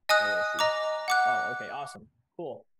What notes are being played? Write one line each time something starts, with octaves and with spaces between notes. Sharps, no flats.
D#5 G#5 D#6 F#6
D#5 A#5 D6
F#5 D6 F#6